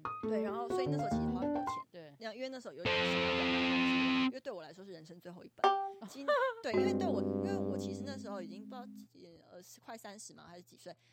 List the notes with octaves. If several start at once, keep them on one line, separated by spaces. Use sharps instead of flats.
D#6
A3
G4
F#4
D3
F5
D#2
B3
D4
G5
C6
C4 A4
G4
G2 G#3 C4 F#4